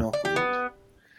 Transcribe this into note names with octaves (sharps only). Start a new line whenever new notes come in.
D5
G4
B3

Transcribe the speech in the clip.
milkweed.